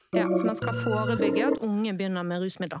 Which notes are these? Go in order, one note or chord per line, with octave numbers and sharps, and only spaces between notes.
F#3 E4 F4 C#5 D5
A#2 B4 F6
C#4 D#4 A4 A#4 C5